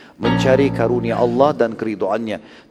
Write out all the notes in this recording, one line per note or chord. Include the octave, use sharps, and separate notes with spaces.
A#1 C#4 A#5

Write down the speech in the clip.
Mencari karunia Allah dan keridoannya.